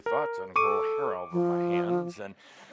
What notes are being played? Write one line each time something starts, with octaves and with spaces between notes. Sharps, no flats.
A#4
A4 C#6 D6 D#7
F3